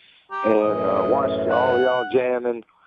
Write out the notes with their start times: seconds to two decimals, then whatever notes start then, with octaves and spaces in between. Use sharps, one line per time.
0.31 G4 A#5
0.61 F#2 A2 E3 D#5
1.50 F#5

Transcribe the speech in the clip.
and uh, watched all y'all jamming.